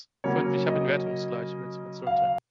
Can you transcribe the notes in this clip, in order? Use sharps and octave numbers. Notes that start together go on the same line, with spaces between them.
C#3 F#3 A#3 C#4 C#5
D#5
F5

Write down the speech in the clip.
1,5, ich habe ihn wertungsgleich mit, mit Sultan.